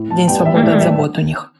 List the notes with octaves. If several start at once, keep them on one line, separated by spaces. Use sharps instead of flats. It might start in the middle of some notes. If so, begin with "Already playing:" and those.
Already playing: A2
A5
G3 B3 G5
E5
A2 D5
E5